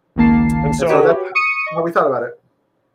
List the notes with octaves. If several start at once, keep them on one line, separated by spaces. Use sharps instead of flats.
G#1 C#2 D#3 A#3 A5 C7
F#4 G4 B4 C#5
C#6 D#6 C#7 D#7
D#5 C#6